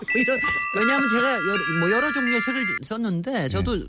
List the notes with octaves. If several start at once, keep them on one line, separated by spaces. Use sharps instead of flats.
B6 E7
D6
F6 G#6
F6
G#6 D7 F7
A6
C7 F7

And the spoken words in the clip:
뭐 이런, 왜냐하면 제가 여러, 뭐 여러 종류의 책을 썼는데 저도 네.